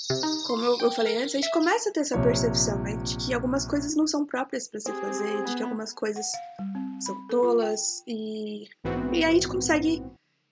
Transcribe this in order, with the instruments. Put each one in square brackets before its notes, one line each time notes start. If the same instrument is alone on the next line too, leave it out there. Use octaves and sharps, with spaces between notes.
[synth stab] C3
D#4
C6
G5
A#4
E5
[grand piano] A#1 C3 F3 C#5
[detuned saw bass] C4 [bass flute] G4 [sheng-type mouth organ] G#4
[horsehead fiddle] B3
[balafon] F#5
F5
G3
C4
B5
A4
F4
G5
[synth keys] A#1 G#2 E3 B3 C4 F#4